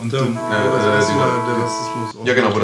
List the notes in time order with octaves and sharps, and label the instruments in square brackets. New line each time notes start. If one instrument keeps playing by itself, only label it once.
[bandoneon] A3 E4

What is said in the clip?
Und Da, dann, wo das äh, erste dieser- Mal der Rassismus Ja, genau, wo das